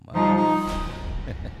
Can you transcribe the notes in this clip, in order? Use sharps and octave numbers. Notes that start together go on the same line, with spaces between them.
F3 G3 D#4
D#4